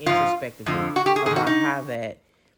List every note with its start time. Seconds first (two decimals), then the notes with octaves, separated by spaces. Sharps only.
0.06 G#2 F3 F4
0.66 F2 D3 F3
0.96 F#4
1.06 G4
1.16 G#4
1.26 G#2 D#3 G#4
1.36 F#4
1.47 D#4